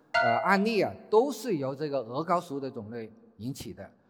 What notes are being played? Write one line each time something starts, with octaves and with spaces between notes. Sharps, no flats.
E5 F5 A#5 F6 F#6